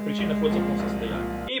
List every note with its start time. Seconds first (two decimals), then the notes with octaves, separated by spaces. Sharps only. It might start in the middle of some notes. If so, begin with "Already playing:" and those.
Already playing: G#3
0.18 C2
0.50 A#2 F3 C4 F4
0.79 C2
1.11 A#2 F3 C4 F4